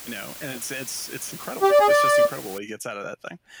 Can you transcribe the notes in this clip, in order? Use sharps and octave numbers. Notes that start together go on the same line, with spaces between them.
G4
D5
G#4
D5